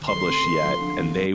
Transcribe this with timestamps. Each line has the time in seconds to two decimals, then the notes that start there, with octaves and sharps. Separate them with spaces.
0.07 A3 C6
0.26 C4
0.43 A3
0.62 F3
0.81 D3
0.98 C4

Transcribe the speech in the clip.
publish yet, and they